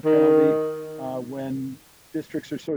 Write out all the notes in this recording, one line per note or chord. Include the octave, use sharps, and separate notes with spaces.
D#3